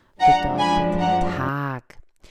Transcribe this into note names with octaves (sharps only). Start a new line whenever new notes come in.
F#2 F3 G#3 D4 F#5 A#5
G#5 B5
F#5 A#5